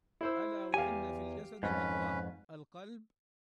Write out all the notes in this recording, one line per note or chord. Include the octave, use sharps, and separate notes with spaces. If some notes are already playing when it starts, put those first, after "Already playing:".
E4 C5 E6
E2 G4 F5 G#5
F2 G#2 C#4 B4